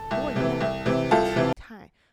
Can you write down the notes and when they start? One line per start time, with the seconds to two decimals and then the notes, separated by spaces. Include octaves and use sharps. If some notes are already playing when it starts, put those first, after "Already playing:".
Already playing: A4
0.11 C2
0.36 C3 E3
0.61 C2
0.86 C3 E3
1.11 C2 F4 A4
1.36 C3 E3